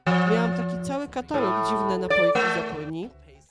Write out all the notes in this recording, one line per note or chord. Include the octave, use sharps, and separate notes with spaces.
F3
A2
D5
A3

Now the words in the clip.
miałam taki cały katalog dziwne napojki z Japonii.